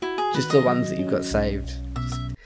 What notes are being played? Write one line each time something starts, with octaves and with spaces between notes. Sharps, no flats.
E4 F#4
G#4
D#3 B4
D#5
F#3
C#4
B1
B1
B2 E5
E5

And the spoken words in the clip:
just the ones that you've got saved. Just